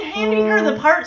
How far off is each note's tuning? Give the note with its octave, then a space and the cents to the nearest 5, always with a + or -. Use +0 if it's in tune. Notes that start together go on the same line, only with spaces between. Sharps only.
A3 -35